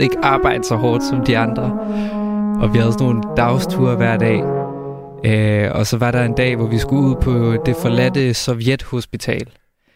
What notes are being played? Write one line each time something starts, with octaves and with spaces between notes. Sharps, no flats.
F#4
E4
F#4
D#4
C#4
C4
A3
A3
G#3
A3
G#3
G#3
D#3
E3
F#3
E3
F#3
F#3
F#3
E3
C#3
D#3
C#3
C3
C#3
F#3
E3
E3
D#3
E3
F#3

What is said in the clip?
Ikke arbejde så hårdt som de andre. Og vi havde sådan nogle dagsture hver dag. Øh, og så var der en dag, hvor vi skulle ud på det forladte Sovjethospital.